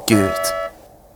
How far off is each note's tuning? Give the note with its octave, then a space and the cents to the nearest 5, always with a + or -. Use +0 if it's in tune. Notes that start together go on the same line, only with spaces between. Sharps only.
C#5 +45 E5 +0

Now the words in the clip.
Gud.